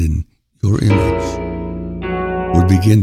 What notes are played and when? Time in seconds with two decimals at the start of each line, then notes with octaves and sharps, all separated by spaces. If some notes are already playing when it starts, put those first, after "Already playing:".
0.90 A#1 F2 C#4 E4 G#4 A#4
2.03 B1 F#3 G#3 F#4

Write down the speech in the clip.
in your image would begin